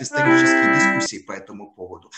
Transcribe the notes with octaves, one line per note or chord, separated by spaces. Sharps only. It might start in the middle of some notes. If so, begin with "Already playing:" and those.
D4
C3 C4 E4
C3
G3
G3